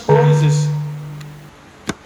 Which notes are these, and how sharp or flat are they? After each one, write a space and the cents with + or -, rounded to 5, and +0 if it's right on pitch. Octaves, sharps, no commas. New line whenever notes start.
D3 +20